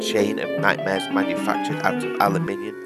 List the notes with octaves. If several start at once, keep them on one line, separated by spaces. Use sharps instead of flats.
D5
D#3
E5
G5
C#4
D5
G3
G#5
D#3
B3
F#4
E3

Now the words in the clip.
chain of nightmares manufactured out of aluminium